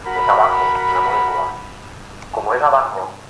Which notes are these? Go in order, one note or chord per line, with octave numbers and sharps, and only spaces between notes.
F#4 A#4 F#5 A#5 B5